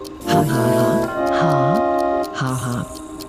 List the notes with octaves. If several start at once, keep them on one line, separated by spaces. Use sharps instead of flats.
F#2 A2 G3 A#3 D4 F4
B2 A3 E4
C#4 F4 D#5